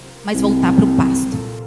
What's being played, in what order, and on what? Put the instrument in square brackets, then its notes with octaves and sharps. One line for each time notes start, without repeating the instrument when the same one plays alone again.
[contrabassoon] C2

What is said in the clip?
mas voltar para o pasto,